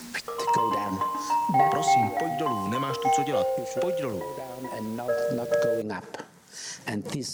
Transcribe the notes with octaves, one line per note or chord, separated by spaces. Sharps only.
A#4 D6
C6
A#5
C6
D4 C6
C6
D4
A#5
G5
G4 F5
G5
D4
F5
D4 C6
C6
A#4
G5
C5
C5
F4
F4
A#4 D5
A#4 D5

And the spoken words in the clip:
Prosím, pojď dolů, nemáš tu co dělat. Pojď dolů.